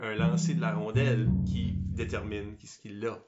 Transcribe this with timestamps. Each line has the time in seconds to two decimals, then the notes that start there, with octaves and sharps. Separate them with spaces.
0.19 E3 F3 G3
0.94 B2 A#3
1.26 F#1 D2 C3 F#3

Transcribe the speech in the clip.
un lancer de la rondelle qui détermine qui ce qu'il a.